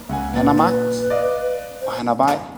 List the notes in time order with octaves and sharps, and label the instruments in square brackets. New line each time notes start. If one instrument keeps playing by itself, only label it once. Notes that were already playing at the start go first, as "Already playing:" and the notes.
[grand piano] C#2 F#5 G#5
[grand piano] A#2 A6 [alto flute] B4
[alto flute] B4
[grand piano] D5 D#5 F5
[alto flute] C5